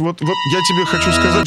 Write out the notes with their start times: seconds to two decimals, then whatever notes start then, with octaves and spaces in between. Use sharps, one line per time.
0.22 A#5 B5
0.86 E2 E4 D#5 E6 F6 A#6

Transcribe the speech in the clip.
вот, вот я тебе хочу сказать,